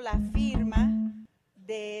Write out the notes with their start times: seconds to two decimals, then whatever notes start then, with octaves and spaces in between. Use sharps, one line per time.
0.13 G#3
0.35 A3
0.54 A3
0.76 A3